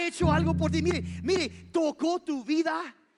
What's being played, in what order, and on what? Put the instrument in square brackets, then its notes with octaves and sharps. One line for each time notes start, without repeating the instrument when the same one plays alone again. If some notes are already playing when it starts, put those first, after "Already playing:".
[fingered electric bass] F2 D3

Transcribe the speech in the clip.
hecho algo por ti. Mire, mire, tocó tu vida